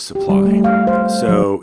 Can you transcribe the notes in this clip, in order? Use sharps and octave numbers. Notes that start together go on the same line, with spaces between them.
G4
G3
A3
F5
C5
F#3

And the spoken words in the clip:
supply. So